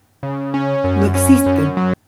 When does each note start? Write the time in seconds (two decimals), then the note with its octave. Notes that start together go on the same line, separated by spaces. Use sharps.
0.23 C#3
0.54 C#4
0.84 F#2
1.15 C#4
1.46 F#2
1.77 F#3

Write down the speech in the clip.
No existen